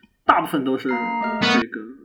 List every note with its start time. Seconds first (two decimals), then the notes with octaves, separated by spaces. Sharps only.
0.89 A#3 A#5 C7
1.21 A3 D#5 F6
1.42 A3 B3 A#4 C#6